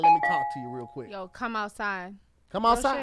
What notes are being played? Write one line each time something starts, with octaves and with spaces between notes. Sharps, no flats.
G#5
F5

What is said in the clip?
Let me talk to you real quick. Yo, come outside. Come Real outside.